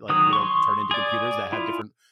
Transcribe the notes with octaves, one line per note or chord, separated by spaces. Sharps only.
D#3 F#3 D#6
C6 C#6
G#4 D5
E4 F4